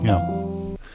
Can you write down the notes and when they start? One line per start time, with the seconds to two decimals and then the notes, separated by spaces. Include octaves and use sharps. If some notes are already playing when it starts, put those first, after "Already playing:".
Already playing: F2 E3
0.09 F5
0.29 G3